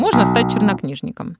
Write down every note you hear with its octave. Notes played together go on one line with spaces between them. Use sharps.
B1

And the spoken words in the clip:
можно стать чернокнижником.